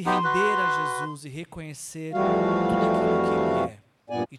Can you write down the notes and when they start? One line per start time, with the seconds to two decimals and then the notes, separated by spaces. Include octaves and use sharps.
0.06 B3 D#4 G4 C6
0.24 F#4 B4
2.13 F2 E3 G3 A3 F#4 F5
4.10 G2 A#2 B3 D5 G#5